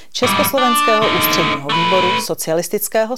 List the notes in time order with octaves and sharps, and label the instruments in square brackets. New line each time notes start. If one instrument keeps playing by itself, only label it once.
[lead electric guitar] G#2 G3
D4
D3 D#4
A3 B4